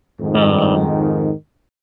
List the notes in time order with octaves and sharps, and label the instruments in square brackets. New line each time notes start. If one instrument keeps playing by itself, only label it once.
[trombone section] F2 G#2 D#3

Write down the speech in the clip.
Um,